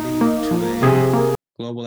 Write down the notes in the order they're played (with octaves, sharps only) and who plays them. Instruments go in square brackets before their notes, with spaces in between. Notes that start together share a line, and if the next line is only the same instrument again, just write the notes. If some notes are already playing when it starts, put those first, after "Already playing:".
Already playing: [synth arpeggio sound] D#4
A#3
F3
[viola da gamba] C3 [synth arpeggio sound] G#4
[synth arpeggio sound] A#3